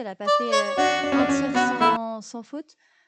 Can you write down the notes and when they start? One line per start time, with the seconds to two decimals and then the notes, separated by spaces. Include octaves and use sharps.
0.27 D5
0.52 C#5
0.78 D4 F#4
1.04 D4
1.12 C#4
1.20 D4
1.29 C#4
1.54 B3 F#4
1.80 A3 E4